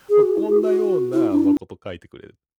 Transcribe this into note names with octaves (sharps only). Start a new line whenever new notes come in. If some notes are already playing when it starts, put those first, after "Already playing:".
G#4
F#4
E4
G#4
F#4
E4
D4